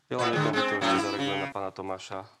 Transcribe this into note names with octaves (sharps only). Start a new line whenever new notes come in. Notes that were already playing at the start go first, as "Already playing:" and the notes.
A#2 B4
D3 G#3
G#3 C4
F#2 A2 F#3
E4
C#3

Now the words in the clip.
Ja len jednou vetou ešte zareagujem na pána Tomáša.